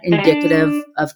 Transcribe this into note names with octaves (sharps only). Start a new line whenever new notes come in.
G#3
G3
D4